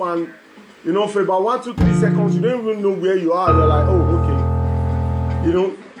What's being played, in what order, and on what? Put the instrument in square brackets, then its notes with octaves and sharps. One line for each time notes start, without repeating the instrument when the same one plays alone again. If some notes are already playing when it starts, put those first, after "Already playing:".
[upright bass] D3 F3
[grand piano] E1 D#6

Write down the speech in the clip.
and, you know, for about one, two, three seconds, you don't even know where you are. You're like, oh, okay. You know,